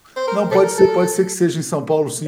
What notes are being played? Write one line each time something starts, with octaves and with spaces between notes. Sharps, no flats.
C5
A#4
A4
A#4
A4